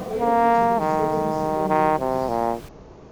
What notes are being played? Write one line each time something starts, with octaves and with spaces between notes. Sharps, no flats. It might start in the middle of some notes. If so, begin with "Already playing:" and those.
A#3
D#3
D#3
C3
A#2